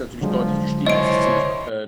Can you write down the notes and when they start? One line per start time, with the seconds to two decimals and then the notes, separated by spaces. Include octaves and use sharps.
0.21 D3 F3 F#3 G#3
0.86 E4 C5 C#5 D#5 D7